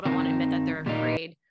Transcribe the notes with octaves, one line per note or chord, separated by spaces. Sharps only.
G2 D#3 C4 D#4 A#4
A#2 G3 A#3 D#4